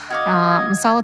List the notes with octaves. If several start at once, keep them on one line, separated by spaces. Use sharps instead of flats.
F#4 D#5 F5 D6 G#6